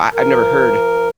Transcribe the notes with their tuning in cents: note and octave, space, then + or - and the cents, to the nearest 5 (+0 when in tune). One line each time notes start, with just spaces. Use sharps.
F3 -40 A#4 +0